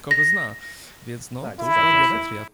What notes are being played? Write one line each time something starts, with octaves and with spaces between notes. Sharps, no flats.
A#6
E4